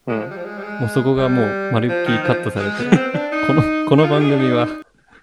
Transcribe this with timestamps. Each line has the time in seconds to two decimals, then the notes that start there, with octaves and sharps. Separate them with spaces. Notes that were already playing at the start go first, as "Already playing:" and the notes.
0.09 G#3
0.18 F3
0.31 G3
0.36 F3
0.45 G#3
0.58 G3
0.63 G#3
1.17 G3
1.88 F3
2.06 D#3
2.23 F3
2.59 G#3
2.78 B3
2.95 C4
3.14 D4
3.32 D#4
3.97 D#4
4.04 F4
4.12 G4
4.20 G#4
4.30 D4
4.39 D#4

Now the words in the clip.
うん。もうそこがもうまるっきりカットされて、この、この番組は、